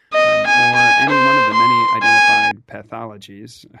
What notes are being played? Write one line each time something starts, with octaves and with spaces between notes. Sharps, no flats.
D#5
G#5
G#5
C5
C6
G#5